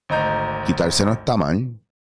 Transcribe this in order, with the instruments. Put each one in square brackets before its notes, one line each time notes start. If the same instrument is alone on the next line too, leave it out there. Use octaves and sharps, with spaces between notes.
[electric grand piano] G#1 D2 D#5 A#5 G6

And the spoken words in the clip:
Quitarse no está mal.